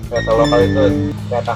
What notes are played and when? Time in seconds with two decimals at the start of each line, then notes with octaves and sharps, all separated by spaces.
0.16 A1 A#6
0.38 D3
0.44 A6
0.59 G2
0.81 D3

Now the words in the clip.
kereta lokal itu kereta